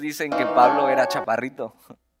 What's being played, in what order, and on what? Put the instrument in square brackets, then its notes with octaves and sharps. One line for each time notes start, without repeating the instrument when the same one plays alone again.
[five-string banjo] D#3 E3 D#4 [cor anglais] F5
[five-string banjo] D4 G5 G#5 [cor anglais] C#5
[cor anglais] F#4